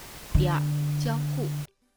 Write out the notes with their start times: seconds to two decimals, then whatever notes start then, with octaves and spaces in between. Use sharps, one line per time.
0.35 D3